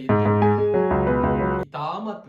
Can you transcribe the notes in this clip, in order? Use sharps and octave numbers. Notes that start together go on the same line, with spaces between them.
G#2
G#2
G#3 G#5
G#3
F#3
C#2
B2 B4
C#2
F#3